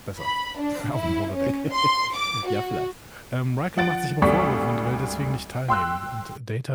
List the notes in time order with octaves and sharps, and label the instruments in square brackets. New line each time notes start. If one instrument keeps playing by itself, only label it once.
[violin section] B5
D4
E4
C#4
C6
D6
F#4
[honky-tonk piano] F3 F#5 A6 D7
G#1 D2 G3 A4 C#6 B6
G5 C6 E6 F#6